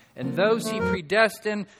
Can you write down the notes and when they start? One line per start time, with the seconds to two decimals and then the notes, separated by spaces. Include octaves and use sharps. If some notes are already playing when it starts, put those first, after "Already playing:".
0.22 D3 F3 A#3
0.63 A3
0.79 F2 A2 F#3 A#4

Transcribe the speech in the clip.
And those he predestined,